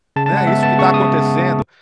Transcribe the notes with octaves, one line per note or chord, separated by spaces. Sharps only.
C#3 A5
A5
G#3
F#5
B3 E5
B3 A5
C#3 C#6
D#6